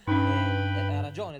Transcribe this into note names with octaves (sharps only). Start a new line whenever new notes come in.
G2 C#4 D#4 B4 G5 B5